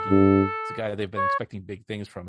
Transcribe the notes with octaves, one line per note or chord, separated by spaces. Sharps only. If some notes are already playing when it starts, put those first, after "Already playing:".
Already playing: A4
G2
C#5